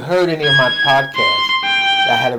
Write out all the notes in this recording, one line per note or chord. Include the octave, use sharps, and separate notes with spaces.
G#6
C6
G5